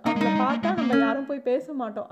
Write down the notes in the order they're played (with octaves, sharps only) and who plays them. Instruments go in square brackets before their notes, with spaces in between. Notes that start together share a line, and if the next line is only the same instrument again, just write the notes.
[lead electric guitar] A#3 [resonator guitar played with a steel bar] D#4
[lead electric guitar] G#3
[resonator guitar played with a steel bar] D#4
[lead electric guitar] G3
G#3
A#3
G#3
A#3
[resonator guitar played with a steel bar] C#4